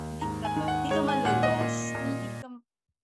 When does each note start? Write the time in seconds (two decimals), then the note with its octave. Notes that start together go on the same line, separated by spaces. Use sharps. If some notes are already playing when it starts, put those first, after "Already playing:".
Already playing: D#2
0.21 G#2 A#5
0.45 G#5
0.56 D#3
0.68 F#5
0.91 G#3 C#5
1.08 G#5
1.25 A#2 F#5
1.43 D#5
1.61 A#2
1.95 A#2